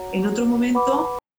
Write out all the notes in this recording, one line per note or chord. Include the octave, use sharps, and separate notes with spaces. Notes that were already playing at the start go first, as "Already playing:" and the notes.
Already playing: F#4 C#5 F#5 A#5
B4 F#5 B5 D6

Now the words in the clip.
En otro momento,